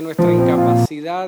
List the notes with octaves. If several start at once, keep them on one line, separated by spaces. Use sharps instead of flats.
A#2 F3
C4
F4